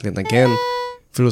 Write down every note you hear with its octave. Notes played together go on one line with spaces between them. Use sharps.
A4
F#5
B4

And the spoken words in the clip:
לנגן, אפילו